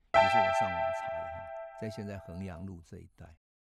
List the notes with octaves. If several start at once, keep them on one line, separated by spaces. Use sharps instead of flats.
E5 G5 A5